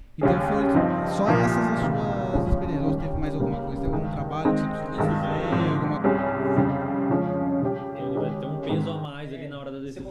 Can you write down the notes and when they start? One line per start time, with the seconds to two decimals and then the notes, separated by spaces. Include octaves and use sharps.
0.21 D#2 C#3 G3 C#4 G#4
0.74 G2 F3 C4 D#4
1.27 C2 A#2 F3 A#3 F4
1.81 C#2 C3 D#3
2.34 D#2 C#3 F3 G#3 C#4
2.86 D#3 G3 C#4 G4
3.39 C#2 C#3 G3 A#3
3.92 G2 D#3 G#3
4.45 D#3 G#3 C4 D#4
4.98 G2 D#3 G#3
5.51 G#2 F3 C4
6.04 C2 C3 G3 C#4 G#4
6.56 F2 C#3 G3 C4
7.09 C#3 F3 G#3 C#4
7.62 C#3 G3 C#4 G4
8.15 D#3 G#3 C#4 G4
8.68 G#2 D#3 G#3 C4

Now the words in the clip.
Então foi só essas as suas experiências. Ou teve mais alguma coisa? Tem algum trabalho que você precisou Antes fazer? Alguma... Funcionário público. Então vai ter um peso a mais ali na hora da Você decisão.